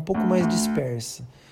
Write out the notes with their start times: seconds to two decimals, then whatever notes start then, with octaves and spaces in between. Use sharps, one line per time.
0.14 D2
0.41 D2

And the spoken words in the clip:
pouco mais dispersa.